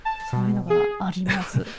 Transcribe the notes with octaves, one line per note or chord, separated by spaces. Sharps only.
A5
B2
G#4